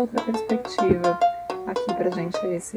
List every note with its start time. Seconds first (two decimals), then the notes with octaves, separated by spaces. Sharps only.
0.18 E4
0.34 A4
0.49 B3
0.65 F#3
0.78 F4
1.04 F4
1.21 F5
1.50 F#3
1.76 B4
1.89 F4
2.12 F#4
2.34 D#5